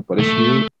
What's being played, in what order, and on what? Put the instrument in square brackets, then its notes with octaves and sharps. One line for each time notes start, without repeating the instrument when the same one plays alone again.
[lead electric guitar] A3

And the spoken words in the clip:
ha parecido,